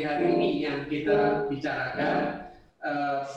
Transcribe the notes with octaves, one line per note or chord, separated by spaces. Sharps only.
F2 D#3 G3 D4 F4
D#2 D3 G#3 D4 G#4
F2 D#3 G#3 D4 F4